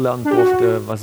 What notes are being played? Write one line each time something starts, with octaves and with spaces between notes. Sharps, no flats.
D4
G4
F#4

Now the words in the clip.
lernen durfte, was